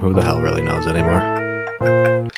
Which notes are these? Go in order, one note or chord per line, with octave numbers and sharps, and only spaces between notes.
A#2 A4
A#4
B4
A4
A2 A4
A#4
A4
A#4
A#2 C5